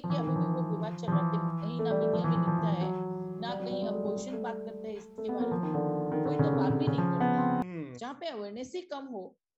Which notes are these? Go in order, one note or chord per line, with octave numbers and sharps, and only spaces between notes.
F3
E3
D#3
E3
F3
F3
E3
A3
G3
A3
F3
E3
F3
F3
E3
F3
F#3
G3
F#3
G3
G#3
A3
G3
G3
A3
A3
B3
A#3
F3
D#3
D3
D#3
D3
C#3
C3
C#3
C#3
F3
B3
C4